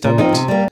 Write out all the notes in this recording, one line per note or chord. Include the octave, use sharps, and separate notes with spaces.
A#2
F3 C4 D#4
C3
G3 A#3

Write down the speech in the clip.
damit